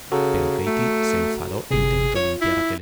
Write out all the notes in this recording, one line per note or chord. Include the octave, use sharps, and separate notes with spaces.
C#3 F#4 A4 A#5
A3
G1 C3 G#4
F4 C#5
E4